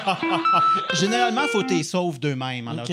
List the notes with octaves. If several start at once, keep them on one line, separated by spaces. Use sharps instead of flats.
E4
E6
C5
F#4
A#4
C4